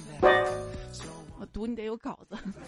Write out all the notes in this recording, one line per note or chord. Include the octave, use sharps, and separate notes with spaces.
F#4 C5 D5 D#5